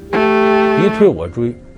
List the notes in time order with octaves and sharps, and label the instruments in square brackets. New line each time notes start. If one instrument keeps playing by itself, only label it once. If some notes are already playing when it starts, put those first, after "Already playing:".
[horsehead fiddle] A3 [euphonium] G4